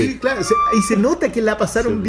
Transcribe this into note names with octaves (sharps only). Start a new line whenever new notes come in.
D#6
C#5
F5
D6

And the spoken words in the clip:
decir, claro, se- y se nota que la pasaron Sí.